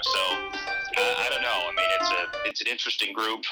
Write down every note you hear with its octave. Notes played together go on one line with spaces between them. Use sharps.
C5
G4
G4
G5
B4
D5
G5
G4
E5
F4
F#6
D5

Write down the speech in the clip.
So I, I don't know. I mean, it's a it's an interesting group.